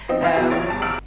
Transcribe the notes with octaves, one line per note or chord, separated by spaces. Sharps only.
F3 C4 D#4
C5 E5 F5 G5 G#5
E2 B2 F#3 E4 G#4 A6
A#1 D#2 C#5 A6 D7
E2 G2 A5
F#1 E2 E6 F6 D7 F#7